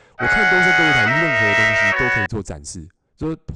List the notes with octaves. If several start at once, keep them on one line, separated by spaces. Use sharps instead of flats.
C#4 G#4 D#5 F#5
D#4 A#4 E5
B3 F#4 C#5